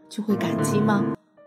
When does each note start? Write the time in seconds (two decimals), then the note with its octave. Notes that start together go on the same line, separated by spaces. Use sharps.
0.30 A#2
0.39 A2
0.49 C3
0.58 D3
0.67 A#2
0.73 C3
0.86 A2
0.97 A2